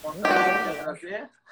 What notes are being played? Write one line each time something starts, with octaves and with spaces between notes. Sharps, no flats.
G4
F#4
G4